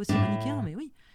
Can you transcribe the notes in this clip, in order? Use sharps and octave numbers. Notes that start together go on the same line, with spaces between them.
A2 D4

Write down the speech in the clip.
aussi manichéen, mais oui,